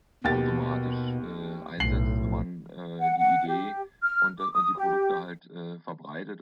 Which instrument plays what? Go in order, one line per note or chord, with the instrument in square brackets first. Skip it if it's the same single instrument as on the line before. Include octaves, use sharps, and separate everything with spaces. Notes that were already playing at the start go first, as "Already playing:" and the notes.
[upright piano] D#2 G4 A6 [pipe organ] B2
[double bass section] B1 [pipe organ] A2 [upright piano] C7 F#7
[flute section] F#5
F#5
G4
F6
D6
D#6
G4